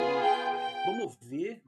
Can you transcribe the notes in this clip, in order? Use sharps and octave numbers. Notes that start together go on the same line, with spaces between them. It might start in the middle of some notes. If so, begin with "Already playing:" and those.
Already playing: B3 F4 G#4
G5
G5